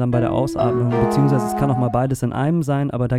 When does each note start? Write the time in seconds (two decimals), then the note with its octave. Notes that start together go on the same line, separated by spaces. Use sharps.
0.13 E4
0.59 C2 B2 F#4 E5
0.91 G#3 F4 G4 A#4 F#5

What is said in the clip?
dann bei der Ausatmung, beziehungsweise es kann auch mal beides in einem sein, aber da